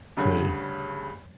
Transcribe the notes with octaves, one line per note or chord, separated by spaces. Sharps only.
D2 G2 C#3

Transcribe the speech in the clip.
Sí.